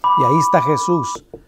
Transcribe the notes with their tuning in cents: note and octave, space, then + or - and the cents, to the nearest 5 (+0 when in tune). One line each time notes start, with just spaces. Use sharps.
B5 +0 D6 +0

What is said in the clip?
Y ahí está Jesús